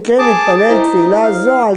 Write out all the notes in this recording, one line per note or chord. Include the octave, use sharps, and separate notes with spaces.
G#4 A5 D6
D#4 E4 C5
F5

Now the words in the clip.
כן יתפלל תפילה זו על